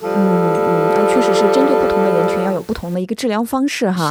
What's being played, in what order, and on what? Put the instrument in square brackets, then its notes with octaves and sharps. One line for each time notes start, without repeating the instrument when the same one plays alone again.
[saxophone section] F3 G3 A4